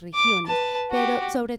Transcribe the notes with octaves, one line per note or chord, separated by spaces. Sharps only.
D6
B4 A5
F#4 G4